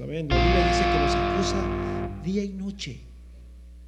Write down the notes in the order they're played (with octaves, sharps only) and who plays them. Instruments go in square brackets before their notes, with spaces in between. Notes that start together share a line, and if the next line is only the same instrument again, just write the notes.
[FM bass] A#1 [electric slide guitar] G2 F4